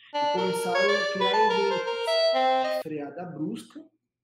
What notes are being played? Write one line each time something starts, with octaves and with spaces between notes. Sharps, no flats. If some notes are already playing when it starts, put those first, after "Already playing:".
D4
A#4
C#5
D5
B4
A5
A#4
C5
A#4
E5
C4
D#5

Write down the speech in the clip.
e começaram a criar eventos de freada brusca,